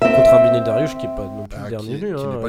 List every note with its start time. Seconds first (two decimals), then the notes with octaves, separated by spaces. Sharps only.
0.02 C4 E5